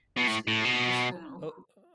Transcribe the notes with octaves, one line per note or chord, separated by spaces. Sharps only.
B2
A2
A2
B2